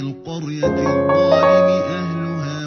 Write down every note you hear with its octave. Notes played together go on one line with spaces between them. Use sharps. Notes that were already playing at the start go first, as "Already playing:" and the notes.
Already playing: F#3
F#2 F3 G#3 C5
C#5
C#5
D#5
C#5